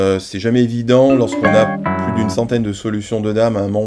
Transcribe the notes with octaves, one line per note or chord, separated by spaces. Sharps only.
C#4 F4
D4 D5
D#3 G3 C#5 D#5 F5 G5
F#2 F#3 E4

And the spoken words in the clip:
c'est jamais évident lorsqu'on a plus d'une centaine de solutions de DAM à un moment